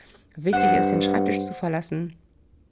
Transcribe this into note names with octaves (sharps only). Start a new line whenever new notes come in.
G2 C5 F#5